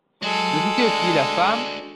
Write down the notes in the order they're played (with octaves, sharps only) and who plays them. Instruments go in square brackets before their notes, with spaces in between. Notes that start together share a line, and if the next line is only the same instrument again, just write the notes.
[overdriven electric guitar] F#3 [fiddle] G#3 A4
[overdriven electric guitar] D4 F#4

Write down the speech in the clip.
Donc ici aussi, la femme,